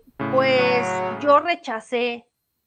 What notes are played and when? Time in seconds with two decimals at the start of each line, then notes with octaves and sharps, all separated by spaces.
0.19 A2 C#3
0.57 F#3